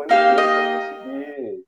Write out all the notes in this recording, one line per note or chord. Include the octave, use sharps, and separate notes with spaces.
A#3 D#4 G4 F5
D#5